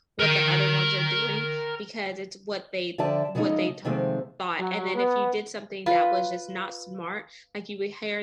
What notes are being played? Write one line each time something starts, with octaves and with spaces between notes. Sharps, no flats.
A#4 G5
D3 F3 D5 E5 G5 A5
C#3 F3 G#3 A3 D#4
C3 D#3 F3 G#3 A3 C4
F#3
B3
F4 B4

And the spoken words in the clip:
what the other ones are doing because it's what they what they t- thought. And then if you did something that was just not smart like you would hear